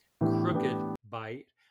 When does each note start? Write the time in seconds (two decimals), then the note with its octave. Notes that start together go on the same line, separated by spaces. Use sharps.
0.21 A2 E3 B3 D4 G4
0.52 A2 E3 B3 D4 G4